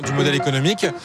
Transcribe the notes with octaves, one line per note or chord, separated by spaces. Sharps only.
A1
F#3
F5
F4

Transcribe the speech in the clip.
du modèle économique